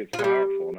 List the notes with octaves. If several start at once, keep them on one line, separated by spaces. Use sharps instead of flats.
F4
G#3
G3